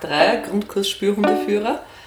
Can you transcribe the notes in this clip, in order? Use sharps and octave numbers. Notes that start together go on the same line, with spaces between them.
D4 A#4 E5
D4 F#4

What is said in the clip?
3, Grundkurs Spürhundeführer.